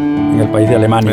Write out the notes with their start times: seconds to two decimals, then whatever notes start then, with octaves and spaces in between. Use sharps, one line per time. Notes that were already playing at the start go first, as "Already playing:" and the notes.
Already playing: D3
0.17 A2
0.42 E4
0.67 A2